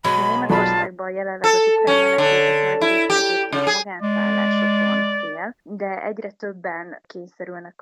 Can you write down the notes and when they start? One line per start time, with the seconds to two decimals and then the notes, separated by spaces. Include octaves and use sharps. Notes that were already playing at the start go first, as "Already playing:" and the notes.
0.04 B2 F#3 G#3 B5
0.50 B1 F4 D5 A5 B5
1.44 A4
1.87 C#4
2.18 D3
2.81 E4
3.10 G4
3.52 C#3
3.67 G#4
4.02 G#3 D5